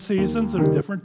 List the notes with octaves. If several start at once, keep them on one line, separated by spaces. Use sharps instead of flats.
D#2
D#3 G3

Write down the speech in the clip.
seasons and different